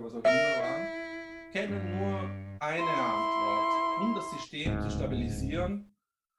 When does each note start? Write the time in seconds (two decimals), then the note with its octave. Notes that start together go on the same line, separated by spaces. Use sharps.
0.25 A#4 E5
0.63 E4
1.66 G2
2.78 E4 C6
4.65 D1 C#2 G#2